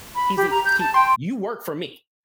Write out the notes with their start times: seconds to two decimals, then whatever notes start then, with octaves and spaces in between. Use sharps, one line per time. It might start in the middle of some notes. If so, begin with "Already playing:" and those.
0.15 B5
0.37 G4
0.51 A#5
0.65 G6
0.79 A5
0.94 G5 C6